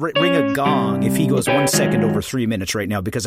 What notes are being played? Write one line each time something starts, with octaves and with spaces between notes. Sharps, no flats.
C#4 C#5
C3 G3
D3 G4 B4 C#5 G5
D#3 F#3 G#3 F4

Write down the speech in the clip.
r- ring a gong if he goes one second over three minutes right now, because